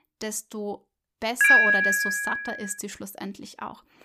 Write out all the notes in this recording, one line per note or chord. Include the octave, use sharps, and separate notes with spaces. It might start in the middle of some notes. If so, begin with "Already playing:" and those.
G#6 D7